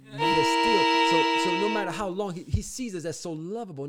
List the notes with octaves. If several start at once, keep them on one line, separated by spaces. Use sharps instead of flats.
E4 A#4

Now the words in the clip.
There's still so so no matter how long he, he sees us as so lovable,